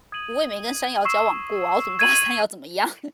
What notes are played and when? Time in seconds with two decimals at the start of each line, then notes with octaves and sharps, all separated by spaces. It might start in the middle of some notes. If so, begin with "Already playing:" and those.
0.12 D#6 G#6 D#7 F#7
1.05 C#6 E6 C7 E7
1.99 G#6 D#7 F#7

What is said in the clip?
我也没跟山瑶交往过啊，我怎么知道山瑶怎么样？